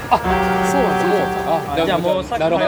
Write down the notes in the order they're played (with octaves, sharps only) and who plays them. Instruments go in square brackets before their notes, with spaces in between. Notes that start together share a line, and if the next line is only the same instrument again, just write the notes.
[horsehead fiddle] F#3 G4